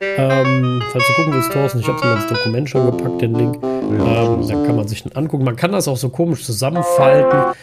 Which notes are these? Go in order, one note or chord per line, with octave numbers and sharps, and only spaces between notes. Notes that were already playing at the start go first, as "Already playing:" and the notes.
G3
C4
C#5
D#5
G#4
C#5
E4
G3
D#3
C#4
E4
B4
C3
F2
D3
C3
G#1
C#2
A#2
A#1
D3
F3
A3 C4
F#4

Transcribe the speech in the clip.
Ähm, falls du gucken willst, Thorsten, ich habe es mal ins Dokument schon gepackt, den Link. Ja, ähm, da kann man sich den angucken. Man kann das auch so komisch zusammenfalten.